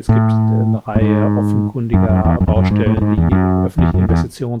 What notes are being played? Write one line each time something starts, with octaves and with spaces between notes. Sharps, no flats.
A2
A2
G#2
F#2
F#2
E2
F#2
E2
F#2
G#2
A2
A2
G#2
E2
F#2
E2
F#2
E2